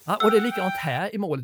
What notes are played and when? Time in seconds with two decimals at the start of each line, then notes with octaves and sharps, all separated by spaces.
0.20 F#5 E6
0.29 G5
0.35 F#5
0.51 G5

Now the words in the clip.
Ja, och det är likadant här i målet.